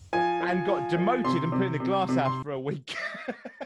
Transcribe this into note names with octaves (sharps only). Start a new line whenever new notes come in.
F3 G#5
F3
F3
F3
C3 C6
C3
C3
C3
C6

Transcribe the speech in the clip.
and got demoted and put in the glass house for a week.